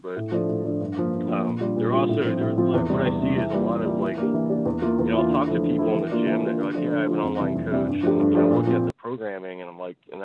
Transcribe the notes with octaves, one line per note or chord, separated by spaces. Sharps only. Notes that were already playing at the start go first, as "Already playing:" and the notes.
A2
F3 A3 D4
A2
F3 A3 D4
G2
F3 A#3
G2
F3
A#3
A#2
G3 D4 F4
A#2
G3 D4 F4
A2
F3 C4 F4
A2
F3 C4 F4
E2
C3 G3
E2
C3 G3
E3
G3 A#3 F4
E3
G3 A#3 F4
E3
A#3 D4 G4
E3
A#3 D4 G4
E2
E3 A#3 F4
E2
E3 A#3 F4
D3
F3 A3 E4
D3
F3 A3 E4
E3
A#3 D4 F4
E3
A#3 D4 F4
D3
F3 A3 D4 F4
D3
F3 A3 D4 F4
F2
C3 E3 G3
F2
C3 E3 G3
G2
F3 A3 D4 G4
G2
F3 A3 D4 G4
A#2
F3 C4